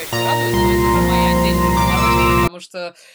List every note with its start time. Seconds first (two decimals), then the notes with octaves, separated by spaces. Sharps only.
0.12 A#2 A#5
0.53 C2 C6
0.94 F3
1.35 C2
1.76 A#2 D6
1.97 E6
2.17 C2 A#5